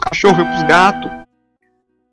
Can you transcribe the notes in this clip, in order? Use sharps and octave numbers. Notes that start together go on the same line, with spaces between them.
E3 B3 G5